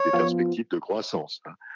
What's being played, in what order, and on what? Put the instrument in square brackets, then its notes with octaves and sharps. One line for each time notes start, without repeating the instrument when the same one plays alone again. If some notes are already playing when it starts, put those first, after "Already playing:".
Already playing: [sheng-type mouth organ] C#5
[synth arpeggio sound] F3 B3 F4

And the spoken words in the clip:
des perspectives de croissance.